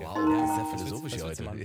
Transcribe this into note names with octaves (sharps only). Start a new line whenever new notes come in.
D#4 A#4 C6
A#5
G5
A#5